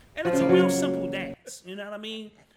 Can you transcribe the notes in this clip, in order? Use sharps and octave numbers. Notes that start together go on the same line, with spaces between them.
F3
C#3
A#3
F#3